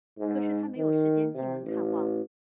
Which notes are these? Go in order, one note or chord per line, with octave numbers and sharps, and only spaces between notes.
G#2
D#3
C3
A1